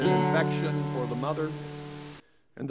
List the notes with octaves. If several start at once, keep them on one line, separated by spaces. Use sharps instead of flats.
D3 F#3